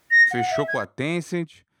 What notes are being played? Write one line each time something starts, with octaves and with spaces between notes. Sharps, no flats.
A#6
F#5
E5
G#6